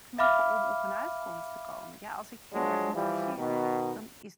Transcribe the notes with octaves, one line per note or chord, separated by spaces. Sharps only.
E5 F5 B5 D6 F6
F3 F#3 G#3 D4
E3 F3 G3
B2 D#3